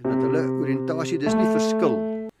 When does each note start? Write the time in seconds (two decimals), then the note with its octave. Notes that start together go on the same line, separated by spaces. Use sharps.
0.05 C3
1.26 A3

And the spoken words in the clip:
En dat hulle oriëntasie dis nie verskil